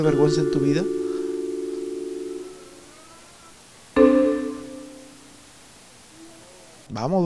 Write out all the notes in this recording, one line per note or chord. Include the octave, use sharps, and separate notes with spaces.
D4 F4 F#4 A4
C4 D4 A4 C5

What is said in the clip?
vergüenza en tu vida? Vamos,